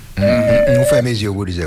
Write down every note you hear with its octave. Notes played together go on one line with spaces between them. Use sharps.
D5
D#5
D5
C#5
D5